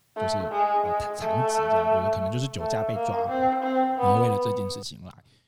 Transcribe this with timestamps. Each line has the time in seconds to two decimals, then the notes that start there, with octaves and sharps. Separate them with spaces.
0.16 A3
0.52 G#3
0.86 G#3
1.21 A3
2.59 A3
2.94 A#3
3.28 C4
3.63 C4
3.98 B3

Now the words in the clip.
就是呃残疾这样，就是可能就是酒驾被抓，然后为了这件事情来，